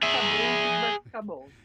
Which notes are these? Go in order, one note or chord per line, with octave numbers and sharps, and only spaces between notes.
G#4 E5